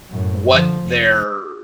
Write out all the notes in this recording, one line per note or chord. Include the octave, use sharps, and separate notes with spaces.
F#2 A2
D3 F3
F1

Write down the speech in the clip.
what their